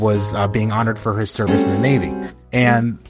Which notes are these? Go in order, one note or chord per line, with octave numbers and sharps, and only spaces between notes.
G#2
G3 A3 C4 C#4 F#4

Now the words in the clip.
was uh, being honored for his service in the Navy, and